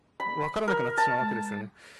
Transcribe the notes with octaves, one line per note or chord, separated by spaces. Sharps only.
B5
A#4
A5